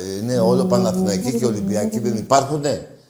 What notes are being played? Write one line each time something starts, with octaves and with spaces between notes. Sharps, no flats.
F#3
B3
A#3
A3
G#3
G3
A3
A3
G#3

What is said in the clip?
είναι όλο Παναθηναϊκή και Ολυμπιακή δεν υπάρχουνε;